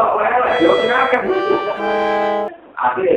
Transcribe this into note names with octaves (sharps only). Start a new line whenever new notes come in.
B4 E5
G4 D5
G#3 E4 A4 G5